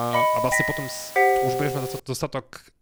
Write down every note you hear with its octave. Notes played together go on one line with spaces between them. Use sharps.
D#5 B5 C#7
G5 A#6 B6
G4 C5 F#5 B6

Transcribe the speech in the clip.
a vlastne potom už budeš mať dostatok